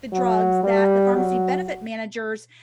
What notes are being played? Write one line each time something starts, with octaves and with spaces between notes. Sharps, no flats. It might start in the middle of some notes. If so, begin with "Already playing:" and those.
F#3
G3
F#3